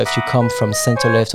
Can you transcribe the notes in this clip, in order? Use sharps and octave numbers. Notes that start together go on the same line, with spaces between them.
E5 F#5 A#5 B5 D6 D#6
B4
D#5
C5 C#5 G#5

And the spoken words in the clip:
if you come from center left